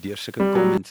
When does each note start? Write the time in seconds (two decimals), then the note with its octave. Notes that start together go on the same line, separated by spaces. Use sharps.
0.40 G3
0.55 F#3